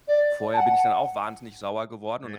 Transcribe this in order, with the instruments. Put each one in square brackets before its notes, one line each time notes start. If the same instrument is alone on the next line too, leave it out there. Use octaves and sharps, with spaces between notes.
[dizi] D5
A5
F#5